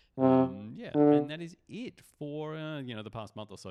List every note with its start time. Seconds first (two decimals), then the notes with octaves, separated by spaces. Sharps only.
0.19 C3
0.94 D3